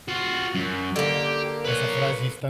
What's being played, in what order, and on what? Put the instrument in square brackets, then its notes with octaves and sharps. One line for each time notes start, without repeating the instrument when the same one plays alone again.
[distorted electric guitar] F4 F#4
F#2
[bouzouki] D3 A#3 [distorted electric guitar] G4
[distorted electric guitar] B4 C#5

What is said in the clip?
Essa frase está